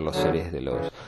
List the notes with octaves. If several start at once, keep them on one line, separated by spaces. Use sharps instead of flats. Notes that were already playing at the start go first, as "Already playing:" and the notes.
E2 D3 F#3
C#3 E3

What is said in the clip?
los seres de los,